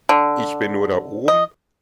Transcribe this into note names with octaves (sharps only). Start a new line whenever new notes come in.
D3
D#5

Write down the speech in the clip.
ich bin nur da oben,